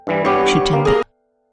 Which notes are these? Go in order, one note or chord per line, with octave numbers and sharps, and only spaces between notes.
G2 E3 G3
G2 B3 G4 C#5
A#3
G#4 A#4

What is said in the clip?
是真的，